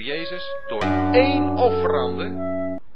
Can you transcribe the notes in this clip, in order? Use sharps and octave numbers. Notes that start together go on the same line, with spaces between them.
C#5
F#2 D4
A4
E5